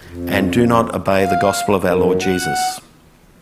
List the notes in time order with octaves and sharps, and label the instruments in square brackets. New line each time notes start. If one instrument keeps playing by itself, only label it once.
[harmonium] F2
F5
F#2
F#5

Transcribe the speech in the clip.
and do not obey the gospel of our Lord Jesus.